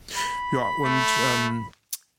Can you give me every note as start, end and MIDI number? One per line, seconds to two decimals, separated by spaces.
0.15 1.66 83
0.85 1.47 57